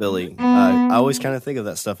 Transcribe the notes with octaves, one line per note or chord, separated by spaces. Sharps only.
B3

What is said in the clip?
Billy. Uh, I always kind of think of that stuff.